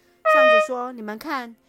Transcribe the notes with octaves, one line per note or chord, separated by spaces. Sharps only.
D#5